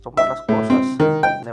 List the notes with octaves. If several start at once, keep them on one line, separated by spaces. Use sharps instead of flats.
E5
A2
C4
D#3
G5